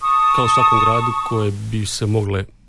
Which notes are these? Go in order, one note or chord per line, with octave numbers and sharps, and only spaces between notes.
A5 C#6 D#6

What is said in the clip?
kao u svakom gradu koje bi se mogle